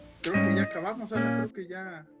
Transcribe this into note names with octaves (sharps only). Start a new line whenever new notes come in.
G#2 G3 C#4 D#5
A#2 A#3 C#4